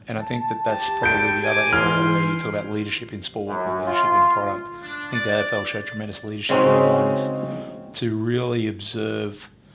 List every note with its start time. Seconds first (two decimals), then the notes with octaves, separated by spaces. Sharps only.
0.19 A5
0.68 G4 A5
1.03 G6 D7
1.43 G#5 D6 G#6
1.73 E3 C6 F6
3.47 F#2
3.87 F4
4.82 D4
5.11 D5
6.49 C#3 G#3 C4 C#4 D#4 F#4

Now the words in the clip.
And I think that that's probably the other area where you talk about leadership in sport or leadership in a product. I think the AFL showed tremendous leadership in the 90s to really observe